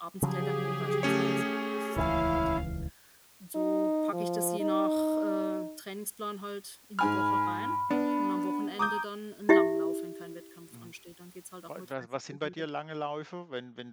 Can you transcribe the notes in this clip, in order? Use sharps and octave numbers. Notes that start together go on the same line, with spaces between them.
C#3 F3 F#3 G4 G#4
A3 C#4 C#5
D#1 C#2 E3 E4 F5
D#4
F3
D#4
G#2 G#5 B5 F6
B3 D4
A#5 D6 D#6 G6
E4 G4 E5